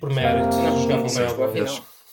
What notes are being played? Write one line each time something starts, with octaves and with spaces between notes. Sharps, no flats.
F2 C3 A#3 F5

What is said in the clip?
Por mérito, Não, jogavam não chegou à final.